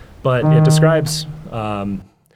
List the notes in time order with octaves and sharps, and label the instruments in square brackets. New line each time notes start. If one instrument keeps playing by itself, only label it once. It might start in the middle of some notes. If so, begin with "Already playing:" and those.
[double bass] D#3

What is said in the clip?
but it describes um,